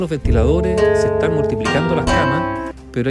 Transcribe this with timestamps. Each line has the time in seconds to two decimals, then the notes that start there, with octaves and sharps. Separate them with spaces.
0.25 D2 G2 A3
0.78 G#3
1.65 E2 A#3 G4 A#4
2.07 G2 C4 C#4 E4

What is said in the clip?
los ventiladores, se están multiplicando las camas, pero